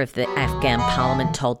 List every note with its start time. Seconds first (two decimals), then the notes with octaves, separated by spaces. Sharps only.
0.22 F#3 G3 B3
0.41 C#2 B2 D#3 F#3
0.58 D#1 D#2 G#4
0.78 G1 F3 D#5 F#5 B5
0.98 D4 E5 G#5
1.17 A2 D#3 F3 A4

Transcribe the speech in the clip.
of the Afghan parliament told